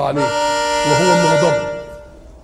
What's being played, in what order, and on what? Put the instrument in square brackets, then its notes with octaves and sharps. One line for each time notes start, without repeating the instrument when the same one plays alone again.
[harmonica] D4 A#4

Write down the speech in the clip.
عليه وهو مغضب.